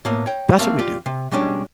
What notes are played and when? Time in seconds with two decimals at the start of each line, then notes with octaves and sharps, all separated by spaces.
0.05 A2 A#3 B3
0.26 C#5 G5
0.58 A3 A#3 C4 F5
0.79 F4 G4 D5
1.06 C3
1.31 B2 G3 G#3 C#4 D4